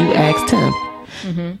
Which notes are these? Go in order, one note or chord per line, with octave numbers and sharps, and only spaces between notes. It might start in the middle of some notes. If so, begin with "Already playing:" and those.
Already playing: B3 D#4 G#4
D6
C6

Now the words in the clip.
you asked him. Mm-hmm.